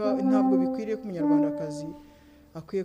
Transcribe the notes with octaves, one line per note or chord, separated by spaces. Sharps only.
C4
C4
D4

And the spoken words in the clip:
Ntabwo bikwiriye ko umunyarwandakazi akwiye